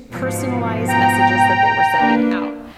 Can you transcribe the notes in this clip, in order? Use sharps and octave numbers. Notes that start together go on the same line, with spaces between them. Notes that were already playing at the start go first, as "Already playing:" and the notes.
G#2 B2 F3
G5 A#5
A#3 D4 B4